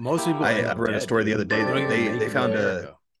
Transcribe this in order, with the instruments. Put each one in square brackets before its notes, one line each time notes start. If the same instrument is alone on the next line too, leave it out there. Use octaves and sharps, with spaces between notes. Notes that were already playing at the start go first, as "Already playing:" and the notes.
[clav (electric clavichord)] A#3 E4 G4
[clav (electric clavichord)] F#2 D4 C5 [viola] G4 A4 [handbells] A6
[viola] A4 C#5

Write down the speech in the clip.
Most people. I- I read a dead, story the other day that they- they found a-